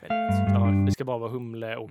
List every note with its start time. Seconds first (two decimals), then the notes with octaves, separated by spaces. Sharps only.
0.10 A3 F5
0.29 G2
0.47 G2
0.65 D4